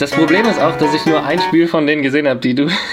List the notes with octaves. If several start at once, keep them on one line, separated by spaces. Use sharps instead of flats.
C#3 C#4 C#5
C#4 C#5
F#3 A3
B3 B4
C#3
F#3 A3
D3 G3 G4
G3
F#3 F#4